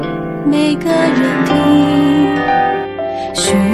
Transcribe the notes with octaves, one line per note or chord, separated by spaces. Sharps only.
D#3 G#3 A#3 C4 A4
D3 E3 F3 A3
C#3 D#4
B3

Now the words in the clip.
每个人听，许